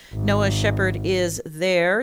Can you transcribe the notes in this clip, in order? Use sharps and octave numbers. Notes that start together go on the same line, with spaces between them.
G#1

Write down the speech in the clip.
Noah Shepard is there.